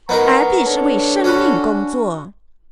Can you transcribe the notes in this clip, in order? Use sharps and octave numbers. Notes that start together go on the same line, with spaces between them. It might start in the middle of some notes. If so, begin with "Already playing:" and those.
B3 D#4 A#4 A#5 C#6
D4 A4 C#5
C#4 F#4 B5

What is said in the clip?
而必是为生命工作。”